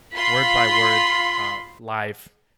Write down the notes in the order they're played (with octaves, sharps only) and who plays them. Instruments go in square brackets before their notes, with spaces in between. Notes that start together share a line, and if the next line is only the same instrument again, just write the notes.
[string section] F4 C6 [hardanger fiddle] B5